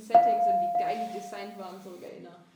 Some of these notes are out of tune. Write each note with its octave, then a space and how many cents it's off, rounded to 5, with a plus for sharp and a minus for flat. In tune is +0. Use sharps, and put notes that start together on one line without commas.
F5 +0
F5 +20